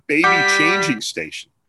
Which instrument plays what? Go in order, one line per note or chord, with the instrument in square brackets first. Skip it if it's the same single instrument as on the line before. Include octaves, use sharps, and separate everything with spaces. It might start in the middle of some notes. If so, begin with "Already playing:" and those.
[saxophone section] G3 [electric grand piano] F#5 D6 G6 [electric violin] B6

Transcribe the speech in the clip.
baby changing station,